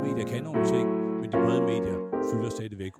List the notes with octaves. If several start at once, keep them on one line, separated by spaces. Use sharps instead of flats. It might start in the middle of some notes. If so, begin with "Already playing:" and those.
Already playing: A#2 F3 G#3 C4
A2 F#3 A3
F#3 A#3 C#4 F4
A3 C4 D#4 G4 A#4